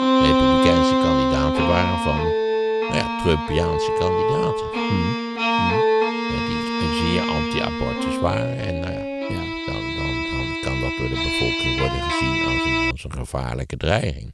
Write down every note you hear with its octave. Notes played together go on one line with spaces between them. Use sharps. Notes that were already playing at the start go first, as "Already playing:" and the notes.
Already playing: C4
A#3
A3
A#3
A3
A#3
A#3
A3
A#3
C4
C#4
C#4
E4
E4
F4
E4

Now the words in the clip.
Republikeinse kandidaten waren van, nou ja, Trumpiaanse kandidaten. hmm, hmm, die zeer anti-abortus waren. En nou ja, ja, dan, dan, dan kan dat door de bevolking worden gezien als een, als een gevaarlijke dreiging.